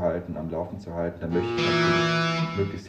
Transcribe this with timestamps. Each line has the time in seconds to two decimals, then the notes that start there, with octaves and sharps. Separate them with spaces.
1.30 A#2
1.58 E3